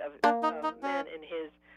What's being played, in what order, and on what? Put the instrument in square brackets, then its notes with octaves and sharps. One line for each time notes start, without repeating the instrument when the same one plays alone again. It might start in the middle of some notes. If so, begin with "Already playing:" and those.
[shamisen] A#3 [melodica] D4
[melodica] D#4
D#4
C#4